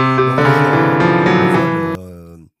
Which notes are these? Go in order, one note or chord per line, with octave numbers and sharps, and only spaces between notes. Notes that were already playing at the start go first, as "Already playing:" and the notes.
Already playing: C3
C3
D3
C#3
E3
F3
F#3
E3